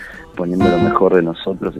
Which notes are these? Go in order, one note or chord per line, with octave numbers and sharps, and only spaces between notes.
G#2 F4
G#2